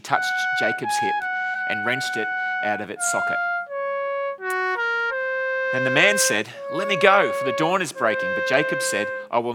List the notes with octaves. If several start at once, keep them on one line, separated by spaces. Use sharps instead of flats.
F#5
G#5
F#5
F#5
F5
C#5
F#4
A#4
C5
C#5
C5